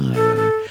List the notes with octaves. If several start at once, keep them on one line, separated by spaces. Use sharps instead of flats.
A4
A4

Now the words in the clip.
Euh,